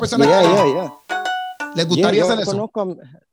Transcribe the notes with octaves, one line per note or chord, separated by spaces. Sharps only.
B3 A4 A#4
A3 A#3 D4 E4
D3 D#5 B5
G#3 F#4 F#5
F#5
D4